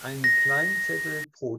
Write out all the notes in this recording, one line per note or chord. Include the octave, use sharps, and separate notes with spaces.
A#6